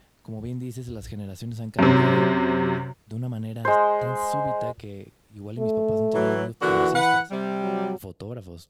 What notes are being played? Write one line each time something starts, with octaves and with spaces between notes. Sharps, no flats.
F#2 C3
G#3 C5
A3
E3 F#3
A#2 D3 E3 F#4
B4 F#5
C3 G3
F#3